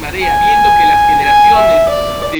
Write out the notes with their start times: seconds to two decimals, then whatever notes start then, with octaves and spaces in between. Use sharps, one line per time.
0.22 G#5
1.22 G#5
1.56 E5
1.89 D5